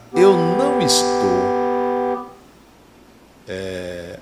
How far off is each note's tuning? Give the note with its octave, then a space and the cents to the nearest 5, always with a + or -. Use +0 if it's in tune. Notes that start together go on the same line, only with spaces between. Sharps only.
B3 +0 G4 +0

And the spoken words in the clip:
eu não estou é,